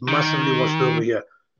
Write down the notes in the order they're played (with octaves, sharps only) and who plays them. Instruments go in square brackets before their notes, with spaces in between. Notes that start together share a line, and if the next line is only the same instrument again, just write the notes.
[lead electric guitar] D#3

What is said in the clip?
massively washed over here.